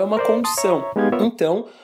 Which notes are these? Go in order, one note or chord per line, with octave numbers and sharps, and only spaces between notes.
A#4 C5 D5
A5 C6 D#6
C#5 E5 A#5 C#6
G#3 B3 D#4 G4 F5 G#6
B3 F4 A#4 C#5 E5